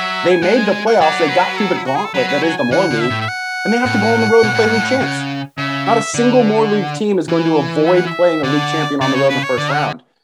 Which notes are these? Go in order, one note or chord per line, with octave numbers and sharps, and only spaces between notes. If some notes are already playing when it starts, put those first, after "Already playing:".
Already playing: F#3 E5
G#5
G#3 F#5
G#5
G#5
F#5
F#3 D5
B4
A4
E4
F#4
G#4
A4
F#3 B4
B4
G#5
G#5
E3 F#5
D3
E5
A2
E5
F#5
A2
B2
A2
G#2
A2
C#3
C#3 E5
E5
D3
E3
E5
F#5
E5
D3 D5
C#3 D5
C#5
B4
C#5
D3 D5
F#5